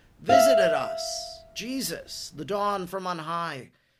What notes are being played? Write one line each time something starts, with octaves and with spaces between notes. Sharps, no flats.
E5 F5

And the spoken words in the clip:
visited us. Jesus, the dawn from on high,